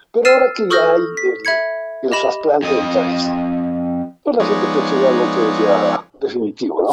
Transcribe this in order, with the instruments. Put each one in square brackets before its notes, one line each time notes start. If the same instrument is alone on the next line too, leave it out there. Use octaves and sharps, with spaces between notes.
[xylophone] E6 F6 A6 C7 D#7 E7
A4 C#6 D#6 F6 G6 A#6
B6
E5 B5 G#6 C#7
G4 D#5 B5 E7
[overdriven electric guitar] F2 D#5
[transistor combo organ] F3 G#3 B3 D#4 C#5 D5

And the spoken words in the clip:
Pero ahora que ya hay el, el trasplante de cabello, pues la gente prefiere algo que es ya definitivo, ¿no?